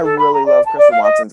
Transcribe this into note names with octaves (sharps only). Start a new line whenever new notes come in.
A4
B5
A#5
D5
A5
D5
F5
D#5